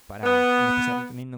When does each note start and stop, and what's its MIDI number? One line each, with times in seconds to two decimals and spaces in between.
0.24 1.07 59